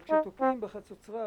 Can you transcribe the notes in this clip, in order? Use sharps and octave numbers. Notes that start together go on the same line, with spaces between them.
D#4
C4